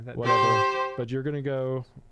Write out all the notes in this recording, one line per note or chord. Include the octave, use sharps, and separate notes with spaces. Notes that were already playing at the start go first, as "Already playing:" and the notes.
G4 C5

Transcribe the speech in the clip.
That'd whatever. Be cool. But you're gonna go.